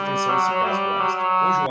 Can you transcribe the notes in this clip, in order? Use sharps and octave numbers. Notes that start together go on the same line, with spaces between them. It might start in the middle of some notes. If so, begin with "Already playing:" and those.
Already playing: G3
F#3
F#3
G3
F#3
F#3